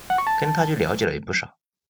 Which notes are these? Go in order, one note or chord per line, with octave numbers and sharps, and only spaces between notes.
F#5
C#6
A5